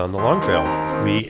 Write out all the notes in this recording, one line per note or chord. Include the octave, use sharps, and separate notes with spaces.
D#2 C6
C6
D#3 C4 C6
G5
D#2 A#5
D#3 C4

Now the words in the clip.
on the Long Trail. We